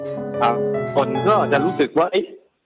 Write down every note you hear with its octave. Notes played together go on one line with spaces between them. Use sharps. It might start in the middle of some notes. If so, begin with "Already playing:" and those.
Already playing: C#3 D5
G#3 B3
C#3 D5
G#3 B3
B2 E5
F#3 A3
B2 G#5
F#3 A3
D3 F#5